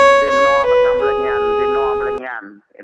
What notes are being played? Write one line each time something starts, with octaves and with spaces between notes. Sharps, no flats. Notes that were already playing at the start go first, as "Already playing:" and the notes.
Already playing: C#5
C#5
B4
G#4